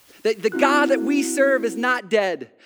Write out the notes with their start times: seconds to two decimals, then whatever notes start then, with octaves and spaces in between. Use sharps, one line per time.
0.52 C4 E4 F#4 F#6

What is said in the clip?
That the God that we serve is not dead.